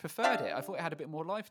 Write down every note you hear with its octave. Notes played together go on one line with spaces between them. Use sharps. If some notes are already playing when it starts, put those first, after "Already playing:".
D4 G4 E5 F5